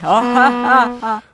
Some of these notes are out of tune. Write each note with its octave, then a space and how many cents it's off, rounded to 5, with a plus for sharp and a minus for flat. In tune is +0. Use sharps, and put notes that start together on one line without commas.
B3 -25